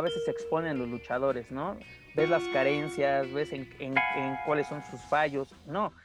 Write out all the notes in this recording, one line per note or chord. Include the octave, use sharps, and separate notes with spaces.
A#4
F4 F#5 C#6
F5 F#5 G#5 B5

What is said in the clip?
veces se exponen los luchadores, ¿no? Ves las carencias, ves en, cuáles son sus fallos. No,